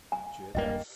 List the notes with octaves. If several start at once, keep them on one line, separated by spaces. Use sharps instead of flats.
G#5
D#1 G2 A#3 D#5 G5